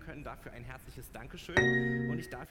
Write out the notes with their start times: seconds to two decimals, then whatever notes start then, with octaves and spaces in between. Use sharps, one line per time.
1.57 C3 A#3 F#4 A#4 A#6